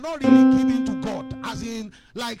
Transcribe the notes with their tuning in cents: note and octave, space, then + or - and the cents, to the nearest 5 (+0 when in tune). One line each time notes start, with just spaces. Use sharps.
C4 +0 B4 +0